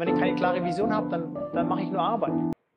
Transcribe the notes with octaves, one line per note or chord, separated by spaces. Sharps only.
D3 F3 B3 D4 A4
B4
C5
F5
D3 F3 B3 D4 F5
B4
D5
E3 B3 D4
E3 B3 D4